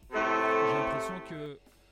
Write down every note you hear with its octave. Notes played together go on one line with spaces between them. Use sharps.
A2 C3 A3 A4